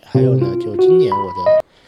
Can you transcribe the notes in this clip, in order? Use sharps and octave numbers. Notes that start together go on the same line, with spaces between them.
C3
F4
F#4
B5
D#5